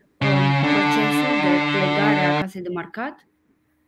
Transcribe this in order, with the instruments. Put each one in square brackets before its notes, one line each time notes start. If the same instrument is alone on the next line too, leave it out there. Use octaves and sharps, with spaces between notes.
[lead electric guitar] C#3
D3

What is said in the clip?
uh, procesul de plegare a casei de marcat?